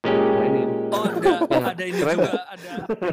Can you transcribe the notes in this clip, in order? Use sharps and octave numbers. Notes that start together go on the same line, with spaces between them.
A#2 G#3 C#4 G4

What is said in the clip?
dimainin. Oh ada Ya, ada ini keren juga ada